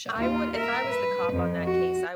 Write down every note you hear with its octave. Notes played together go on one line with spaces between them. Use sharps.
D#2 F4
A#4 E5
B4
F2
F#4